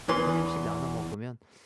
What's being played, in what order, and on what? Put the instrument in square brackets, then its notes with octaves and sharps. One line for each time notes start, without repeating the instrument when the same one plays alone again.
[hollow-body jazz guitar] E2 E3 B4 C6